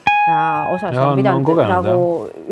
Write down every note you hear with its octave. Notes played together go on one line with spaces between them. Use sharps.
G#5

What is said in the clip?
ja osas ja, on pidanud on kogenud, nagu jah.